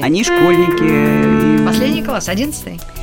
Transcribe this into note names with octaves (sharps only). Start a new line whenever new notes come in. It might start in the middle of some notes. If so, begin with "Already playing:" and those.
F4
A3